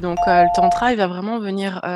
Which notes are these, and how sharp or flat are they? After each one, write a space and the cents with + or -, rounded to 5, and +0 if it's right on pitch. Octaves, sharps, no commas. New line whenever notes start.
F5 +0 A5 +0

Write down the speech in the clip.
Donc, le tantra, il va vraiment venir,